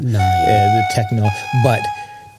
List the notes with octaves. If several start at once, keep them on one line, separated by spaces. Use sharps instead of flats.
F#5
G#5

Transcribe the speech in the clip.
Nine. Uh, the techno, but